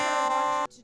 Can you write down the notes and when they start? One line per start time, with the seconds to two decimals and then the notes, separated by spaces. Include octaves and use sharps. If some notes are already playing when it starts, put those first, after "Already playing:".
Already playing: C4 D4
0.29 C4 D4